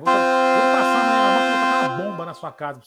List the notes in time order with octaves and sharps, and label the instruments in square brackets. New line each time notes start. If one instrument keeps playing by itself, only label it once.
[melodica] C4 F4 C5